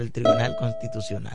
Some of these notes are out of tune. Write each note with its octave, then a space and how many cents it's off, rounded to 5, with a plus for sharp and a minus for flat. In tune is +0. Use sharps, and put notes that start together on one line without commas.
E5 -20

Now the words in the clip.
el Tribunal Constitucional.